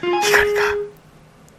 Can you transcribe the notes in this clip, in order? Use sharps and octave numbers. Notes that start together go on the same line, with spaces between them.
F4
G#5
G#4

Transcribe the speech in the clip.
光か